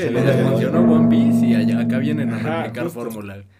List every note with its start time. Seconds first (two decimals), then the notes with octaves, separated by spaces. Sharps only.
0.14 C3 F3 A3
0.73 A#2 E3 G#3 A3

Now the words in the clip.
Sí, Les funcionó One Piece y allá, acá vienen a Ajá, replicar fórmula.